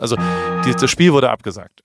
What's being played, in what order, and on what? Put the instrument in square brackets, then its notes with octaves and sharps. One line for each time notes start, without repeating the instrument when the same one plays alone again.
[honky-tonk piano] F2 [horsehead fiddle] A#4 G#5 [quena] D#6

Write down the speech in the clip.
Also die, das Spiel wurde abgesagt.